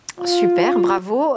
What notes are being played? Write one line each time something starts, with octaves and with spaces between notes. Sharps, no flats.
F4